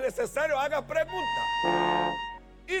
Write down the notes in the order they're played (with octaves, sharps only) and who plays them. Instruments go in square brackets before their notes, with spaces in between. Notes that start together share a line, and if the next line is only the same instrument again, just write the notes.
[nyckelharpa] A#5
[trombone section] D2 F3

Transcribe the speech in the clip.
necesario, haga pregunta. Y